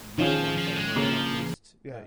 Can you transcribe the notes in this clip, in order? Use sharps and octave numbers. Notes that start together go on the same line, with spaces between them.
D#3 F3 C#4 F4 G#4
F3
G#3
C#3 F3 A#3